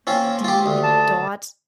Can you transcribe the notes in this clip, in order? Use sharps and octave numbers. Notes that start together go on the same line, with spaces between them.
A#3 C4 C#4 F4
F4 G4
D2
A5